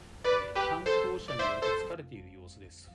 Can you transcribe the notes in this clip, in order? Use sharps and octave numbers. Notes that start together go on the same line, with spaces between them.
B4 D5
G4 B4
A4 C5
D5
C5 E5
A4 C5